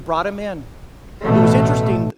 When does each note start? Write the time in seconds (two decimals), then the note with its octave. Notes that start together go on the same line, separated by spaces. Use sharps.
1.22 A1 B2 A3